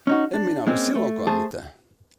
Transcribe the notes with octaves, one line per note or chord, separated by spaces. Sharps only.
C#4 D#4 F#4
D4
G#3 A#3 C4 C#4
A3
A3 G#4 C5 A5